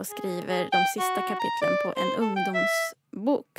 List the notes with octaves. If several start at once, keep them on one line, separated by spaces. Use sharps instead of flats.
G#4
G#4
G5
F#4
A#5
D5
C5
A4
G5
E5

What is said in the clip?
och skriver de sista kapitlen på en ungdomsbok